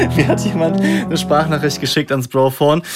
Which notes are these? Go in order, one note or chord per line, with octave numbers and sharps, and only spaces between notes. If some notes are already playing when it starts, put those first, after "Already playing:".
Already playing: E2 B2
G#3
G3
E2 C#3 F#3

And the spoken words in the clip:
mir hat jemand eine Sprachnachricht geschickt ans Brophone.